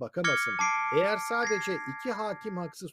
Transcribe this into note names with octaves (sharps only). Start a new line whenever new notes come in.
D6 F6 G#6 A#6 C#7 G7
A5 D6 C7 D7
G#6 A#6 C7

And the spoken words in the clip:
bakamasın. Eğer sadece iki hakim haksız